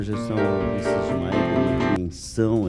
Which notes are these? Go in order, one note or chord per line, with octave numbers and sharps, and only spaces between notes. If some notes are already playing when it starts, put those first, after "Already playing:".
A#2
A3 D4 G4 A#4
A#2
A3 D4 G4 A#4
C3
F3 A3 C4
C3
F3 A3 C4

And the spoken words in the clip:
gestão Ulisses Maia deu uma dimensão